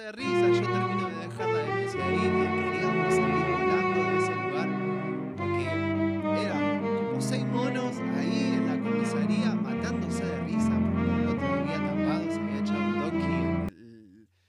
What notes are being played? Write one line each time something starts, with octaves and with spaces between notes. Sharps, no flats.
A#2 G3 F4
F#4
A#2 G3
A4
G4
F#2 D#3 F#3 A3 F#4
E2 C#3 E3 A3
A2 E3 G3
C3 D#3 G3
G2 D3 G3 F4
E4
E4
G#2 D#3 G3 D#4
D4
A#3
C3 D#3 G#3
B3
A#2 F#3 A3 C4
C4
A#2 F3 G#3 A#3
A3
F2 C3 E3 G3 A#3
A#3
F2 C3 D#3 G3 A3
A#3
F2 D3 G3 C#4
D4
D#4
G2 D#3 G#3 E4
F4
F2 D3 G3 E4